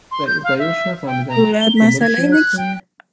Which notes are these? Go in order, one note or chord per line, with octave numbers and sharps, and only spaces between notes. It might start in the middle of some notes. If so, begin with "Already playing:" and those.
C6
G6
F5
E5
G5
A#5
G7
B6
G#6
F#6
G5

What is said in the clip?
دقیقش نفهمیدم. صورت مسئله اینه که